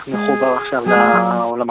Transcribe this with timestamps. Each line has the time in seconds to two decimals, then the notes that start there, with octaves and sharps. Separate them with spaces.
0.13 G#3 G#4
0.86 F#3 G#4
0.95 G#3
1.04 A3
1.13 F#3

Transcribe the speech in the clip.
מחובר עכשיו לעולם